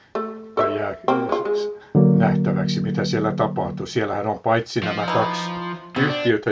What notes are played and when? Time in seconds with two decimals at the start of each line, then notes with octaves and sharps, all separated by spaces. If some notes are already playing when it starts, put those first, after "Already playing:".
0.15 A3
0.57 A4 D5 E5
1.08 A#3 C4
1.29 G#3 F4
1.45 G#3
1.95 D3 F#3 A#3
4.83 F3
5.08 E3 D#4
5.96 B2 C4
6.09 D4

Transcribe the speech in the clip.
ja jää nähtäväksi, mitä siellä tapahtuu. Siellähän on paitsi nämä kaksi yhtiötä,